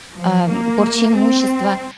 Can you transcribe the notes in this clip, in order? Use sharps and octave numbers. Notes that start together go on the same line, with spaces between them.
F3
A#3
C4